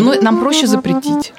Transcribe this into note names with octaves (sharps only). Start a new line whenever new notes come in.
G4
F4
D#4
C4
C4
D4